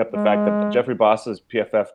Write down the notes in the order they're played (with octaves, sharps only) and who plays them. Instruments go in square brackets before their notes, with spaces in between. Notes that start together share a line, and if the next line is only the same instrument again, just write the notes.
[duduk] G#3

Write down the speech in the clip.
up the fact that Jeffrey Bassa's PFF